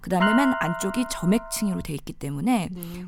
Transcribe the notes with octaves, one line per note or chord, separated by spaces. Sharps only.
E5 A#5 C6 F6 F#6